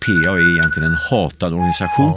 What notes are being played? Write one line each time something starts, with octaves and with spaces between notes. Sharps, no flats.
F#6
G#5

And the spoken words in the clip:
PA är egentligen en hatad organisation ja,